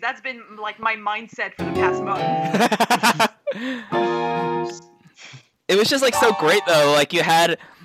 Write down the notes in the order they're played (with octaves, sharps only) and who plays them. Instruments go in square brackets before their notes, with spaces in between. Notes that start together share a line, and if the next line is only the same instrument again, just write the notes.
[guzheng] C#3 [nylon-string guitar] F3 C4 E4
[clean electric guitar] F2 A2 C#5 [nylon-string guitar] D#4 F#4
[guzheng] D3 E3 [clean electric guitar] A4 E5 G5
[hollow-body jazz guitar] E2 D5 [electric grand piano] F4 D#6 [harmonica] A#4 [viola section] G#5
[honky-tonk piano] D5 G5 A5 A#5 C#6